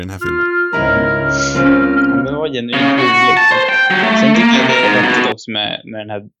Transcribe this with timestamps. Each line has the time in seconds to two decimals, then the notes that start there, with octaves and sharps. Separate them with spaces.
0.21 F4 F6
0.73 C#2 G#2 E4 A#4 A#5
1.55 C#3 C4 F4 A#4
2.73 C#3
2.99 F#4
3.37 A5
3.51 C5
3.69 G5
3.90 F#3
4.03 A3
4.35 A#3
4.53 C3
4.69 A#4
4.82 G#2
5.03 B2